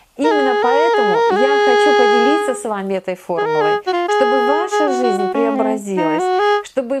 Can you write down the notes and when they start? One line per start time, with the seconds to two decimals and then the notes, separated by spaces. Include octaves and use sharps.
0.24 A#4
0.32 G#4
0.63 A#4
0.94 G#4
1.15 A#4
1.31 F#4
1.37 G#4
3.38 G#4
3.46 A#4
3.61 G#4
3.87 F#4
3.93 F4
4.09 G#4
4.72 G#4
4.88 F#4
5.03 F#4
5.19 F#4
5.34 C#4
5.55 C4
5.97 D#4
6.19 F#4
6.39 G#4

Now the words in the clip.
Именно поэтому я хочу поделиться с вами этой формулой, чтобы ваша жизнь преобразилась, чтобы